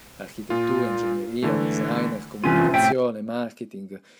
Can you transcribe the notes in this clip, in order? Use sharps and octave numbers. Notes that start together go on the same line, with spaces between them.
A#2 F4
D3 E3 A3
C3 E3 C4 C#4 F4 D#7
A2 E5 G5